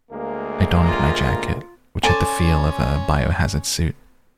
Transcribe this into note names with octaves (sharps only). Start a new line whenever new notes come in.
D2 G#3 A#3
F4 A#5
C#4 A4 C5 D5 G#5 A5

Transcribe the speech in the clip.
I donned my jacket which had the feel of a biohazard suit,